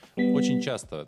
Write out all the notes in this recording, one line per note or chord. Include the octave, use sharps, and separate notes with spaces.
G3 B3 B6